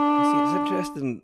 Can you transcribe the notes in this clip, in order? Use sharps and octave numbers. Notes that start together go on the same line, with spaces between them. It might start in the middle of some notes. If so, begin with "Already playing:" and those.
Already playing: D4